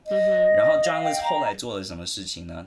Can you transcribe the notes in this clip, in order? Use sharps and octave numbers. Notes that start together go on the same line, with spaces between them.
D#5
F5
G5
A#5